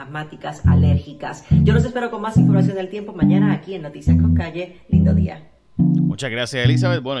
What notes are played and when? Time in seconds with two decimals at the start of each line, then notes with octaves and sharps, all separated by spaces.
0.64 F2 C3 F3
1.51 E2 D3 F3 A3
2.36 C3 F3 B3 D4
3.22 D3 G3 D4
4.07 F2 E3 B3
4.93 F2 E3 G3
5.79 D3 F3 B3 D4
6.64 B2 B3 D4